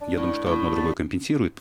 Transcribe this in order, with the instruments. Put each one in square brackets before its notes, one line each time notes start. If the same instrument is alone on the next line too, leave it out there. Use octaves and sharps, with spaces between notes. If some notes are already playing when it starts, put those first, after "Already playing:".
Already playing: [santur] D4
[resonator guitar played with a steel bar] A2
A2
A3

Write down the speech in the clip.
Я думаю, что одно другое компенсирует.